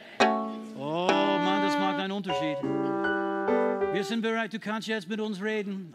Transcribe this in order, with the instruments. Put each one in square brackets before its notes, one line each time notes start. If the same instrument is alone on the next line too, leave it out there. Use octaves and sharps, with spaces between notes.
[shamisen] A3 C#4 F#4
[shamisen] E3 [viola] D4
[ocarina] C#5 [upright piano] F#5 B5 F7
[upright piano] C#3 [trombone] G3 [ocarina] E4
[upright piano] F#6
[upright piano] B3 A4 [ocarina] D5
[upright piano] G4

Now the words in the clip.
Oh Mann, das macht einen Unterschied. Wir sind bereit, du kannst jetzt mit uns reden.